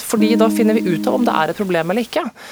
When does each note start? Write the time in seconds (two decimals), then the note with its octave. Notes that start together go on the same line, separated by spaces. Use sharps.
0.17 G#3 D#4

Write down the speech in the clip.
Fordi da finner vi ut av om det er et problem eller ikke.